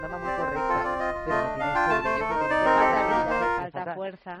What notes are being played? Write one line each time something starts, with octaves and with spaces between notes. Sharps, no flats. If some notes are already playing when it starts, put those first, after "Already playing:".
Already playing: C5
G4
C4 D5
C4 C5
C4 A#4
F4 A4
C4 D5
F4 D#5
F4
A3 D#5
D4
D4 F5
F4 G5
A3 A5
A3 C5
A3 A4
D#4 A#4
C5
D#4 D5
C4 A#4
G4 A4
D#4 A4
A#3 A#4
A#3
C5
F4 A#4